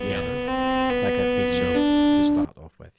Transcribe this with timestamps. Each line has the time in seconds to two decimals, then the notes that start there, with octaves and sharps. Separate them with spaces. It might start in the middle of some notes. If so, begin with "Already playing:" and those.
Already playing: B3
0.48 C4
0.91 B3
1.75 D4